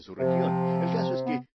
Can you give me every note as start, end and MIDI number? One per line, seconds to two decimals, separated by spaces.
0.19 1.37 48
0.19 1.06 53
1.26 1.37 59